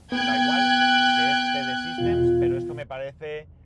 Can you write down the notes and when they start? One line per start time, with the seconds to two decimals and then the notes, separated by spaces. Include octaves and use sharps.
0.12 B3 G5 F#6 G#6
1.98 E2 B2 F4